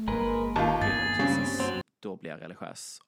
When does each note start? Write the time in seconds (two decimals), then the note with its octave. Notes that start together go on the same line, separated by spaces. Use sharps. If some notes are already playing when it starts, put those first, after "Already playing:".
0.08 G1 G#3 A#3 A#4 B4
0.56 D#2 F4 A5 G6
0.81 G2 A#3 B3 G#4 A6
1.19 C#3 G3 C4
1.60 F#3 C4